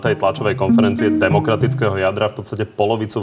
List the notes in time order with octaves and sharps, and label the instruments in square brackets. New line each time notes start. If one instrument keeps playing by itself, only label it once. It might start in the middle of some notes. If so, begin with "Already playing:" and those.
[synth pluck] D#3
C3
A#3
D#4
D#3
C3